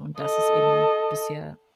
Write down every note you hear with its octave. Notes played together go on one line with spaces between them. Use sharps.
A4 D#5